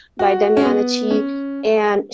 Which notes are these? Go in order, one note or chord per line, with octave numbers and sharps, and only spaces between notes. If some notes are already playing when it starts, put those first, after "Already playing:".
F#4
C#4
B3
C#4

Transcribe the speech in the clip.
by Damiana Chi and